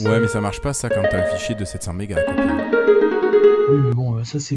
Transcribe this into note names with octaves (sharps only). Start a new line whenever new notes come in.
A#4
C#5
D#5
D#5
C#5
C#4
C#4
D#4
D#5
A#4
G#4
D#4
F#4
F#4
G#4
G#4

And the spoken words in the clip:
Ouais, mais ça marche pas ça quand t'as un fichier de 700 mégas à copier. Oui, mais bon, euh, ça c'est.